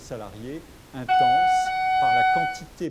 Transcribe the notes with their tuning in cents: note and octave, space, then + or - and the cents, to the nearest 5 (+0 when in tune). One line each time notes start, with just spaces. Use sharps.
F#5 +5
F#5 +20